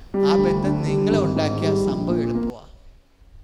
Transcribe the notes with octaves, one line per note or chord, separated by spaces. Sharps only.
G3
D2
D3
G3
G#1
G#2
G3
A#1
A#2
A#3